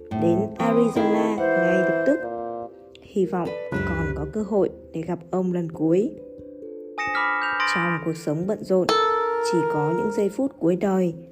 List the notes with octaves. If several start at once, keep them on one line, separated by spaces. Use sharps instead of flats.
A2 A3
E3 C4 B4 G5 D#6
D#3 C4 E4 G#4 F5
E3 C5 F#5
A#2
A#4
A4 B4 D5
C#2 F#2 D4 E4 G4 B4
G#5 D#6 A#6 C#7 E7
B5 D6 F6 B6
G6 F7
C6 D#6 A6 A#6 D7
A4 A#4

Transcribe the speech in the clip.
đến Arizona ngay lập tức. Hy vọng còn có cơ hội để gặp ông lần cuối. Trong cuộc sống bận rộn, chỉ có những giây phút cuối đời